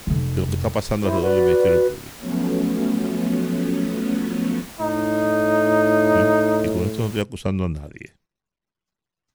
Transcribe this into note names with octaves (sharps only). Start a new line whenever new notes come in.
F1 F2
E4 C5
F#4 B4 D5
F3 F#3 A3 B3 C#4
A2 D#4